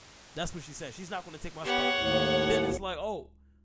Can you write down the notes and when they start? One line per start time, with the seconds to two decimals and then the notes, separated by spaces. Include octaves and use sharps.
1.64 B3 G4 C#5 F#5
1.96 D#2 A2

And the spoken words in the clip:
That's what she said. She's not going to take my spot. Then it's like, oh,